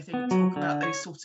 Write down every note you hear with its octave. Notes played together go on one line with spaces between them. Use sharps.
B3
F#3
D3
C#5